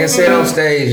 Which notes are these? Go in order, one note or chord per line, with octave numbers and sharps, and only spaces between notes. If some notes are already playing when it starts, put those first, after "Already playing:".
Already playing: C#4
B3
A#3
G3 B3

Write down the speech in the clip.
I said on stage,